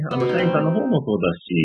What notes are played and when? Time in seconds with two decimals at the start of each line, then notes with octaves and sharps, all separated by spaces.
0.11 B3
0.20 B2
0.29 D#4
0.38 C4